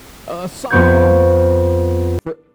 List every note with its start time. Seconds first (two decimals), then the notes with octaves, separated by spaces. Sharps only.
0.70 F2 B3 C4 C#6 G6 G#6